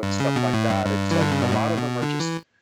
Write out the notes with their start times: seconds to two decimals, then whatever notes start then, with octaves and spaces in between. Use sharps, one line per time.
0.03 G2
0.20 C#3
0.36 B2
0.54 A2
0.70 G2
0.86 G2
1.11 E3
1.21 D3
1.31 C#3
1.42 B2
1.52 A2
1.77 B2
2.02 D3
2.20 E3